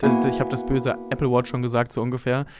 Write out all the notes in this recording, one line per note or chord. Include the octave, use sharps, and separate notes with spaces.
A#3 B3 E4 F#4 G#4